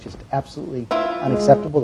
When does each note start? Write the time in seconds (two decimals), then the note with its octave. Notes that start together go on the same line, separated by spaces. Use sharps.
0.91 E4 F4 E5
1.28 G#3